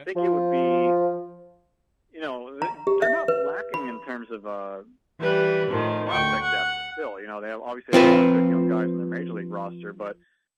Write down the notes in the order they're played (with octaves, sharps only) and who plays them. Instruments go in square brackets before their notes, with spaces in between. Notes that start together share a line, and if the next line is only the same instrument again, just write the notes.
[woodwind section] F3
[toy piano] A#5
G4
E5
B4
B5
[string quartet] E3 G3 B4
A2 D#3 F3
D2 G5 C#6
F#5
[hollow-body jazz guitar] F3 C4 F4 B4